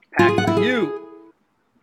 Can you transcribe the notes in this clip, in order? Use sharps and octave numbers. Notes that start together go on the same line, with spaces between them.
F4
G#4
F#5
E4
G#4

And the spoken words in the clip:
Pack for you.